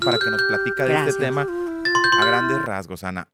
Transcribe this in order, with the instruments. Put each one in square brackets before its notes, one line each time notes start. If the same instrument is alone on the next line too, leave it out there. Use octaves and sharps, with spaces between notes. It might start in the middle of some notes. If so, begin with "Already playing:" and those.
[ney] F4 [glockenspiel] F6
[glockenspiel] F6
[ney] A4
[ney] G4 [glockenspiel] G6
[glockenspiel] G6
[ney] G4
F4
E4
[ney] F4 [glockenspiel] A6
[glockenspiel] C6
G6
[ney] F4 [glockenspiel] C6
[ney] G4 [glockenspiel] F6
[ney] E4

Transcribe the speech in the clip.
para que nos platica de Gracias. este tema a grandes rasgos, Ana.